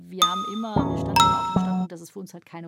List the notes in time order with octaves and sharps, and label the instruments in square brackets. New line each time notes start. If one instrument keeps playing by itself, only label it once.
[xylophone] D#6
[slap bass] D1 E2 C#4
[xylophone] A#5 E6
[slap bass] F#3